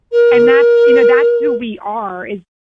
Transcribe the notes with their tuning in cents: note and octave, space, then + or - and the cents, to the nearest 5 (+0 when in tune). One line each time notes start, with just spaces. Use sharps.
A#4 +25